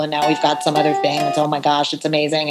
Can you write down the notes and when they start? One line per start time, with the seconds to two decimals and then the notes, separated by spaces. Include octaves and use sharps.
0.22 F#5 A5 A#5
0.76 G4
1.17 F4 D#5